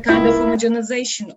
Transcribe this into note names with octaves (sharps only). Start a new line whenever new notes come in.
C#2 E4 E5
A#3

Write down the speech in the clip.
kind of homogenization